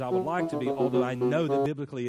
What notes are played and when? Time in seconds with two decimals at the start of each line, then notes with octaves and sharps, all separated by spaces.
0.11 F#3
0.38 E3
0.52 D3
0.66 C#3
0.79 B2
0.93 B2
1.21 B2
1.48 C#3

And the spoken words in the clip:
I would like to be, although I know that biblically